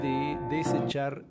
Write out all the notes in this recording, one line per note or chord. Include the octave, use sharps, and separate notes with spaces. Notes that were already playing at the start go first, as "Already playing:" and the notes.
Already playing: F2 A5
C2 A#2 F3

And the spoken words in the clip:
de desechar